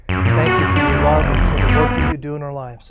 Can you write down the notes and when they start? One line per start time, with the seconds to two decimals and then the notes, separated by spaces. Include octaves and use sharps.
0.09 F#2
0.25 A#2
0.46 F#4
0.58 F#2
0.76 D4
0.88 D2
1.20 F#1
1.34 F1
1.57 G2
1.69 B3
1.98 D2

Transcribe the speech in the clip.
Thank you for your love and for the work that you do in our lives.